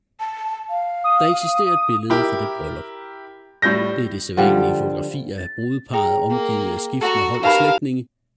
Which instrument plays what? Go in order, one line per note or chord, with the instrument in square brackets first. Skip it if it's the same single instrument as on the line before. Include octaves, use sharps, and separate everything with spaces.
[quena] A5
F5
[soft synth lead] D#6
D#6
[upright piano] E4 G4 A#4
A2 G3 G6 A#6
[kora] D3 F3 G3
[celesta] A6
[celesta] G#4 G5 A#5 [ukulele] A#4
[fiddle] A#3
[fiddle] F#4 [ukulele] A4 F#5 A#5
[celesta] D#4 G4 E7 [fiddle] A#4 [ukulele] B4 A5 B5 [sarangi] F5